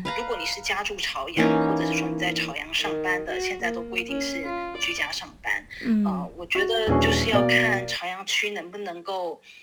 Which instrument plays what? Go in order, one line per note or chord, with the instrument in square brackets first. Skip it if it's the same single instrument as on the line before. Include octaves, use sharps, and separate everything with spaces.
[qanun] B4 F5 A#5
E3 A#3 C#4 D#4
[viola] D#3
F#4
A#3
C#4
F4
D5
[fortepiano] F#4
[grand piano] D#1 D4 G#4 [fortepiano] E3 C#4 F#4
[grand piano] B2 [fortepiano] A#3 D5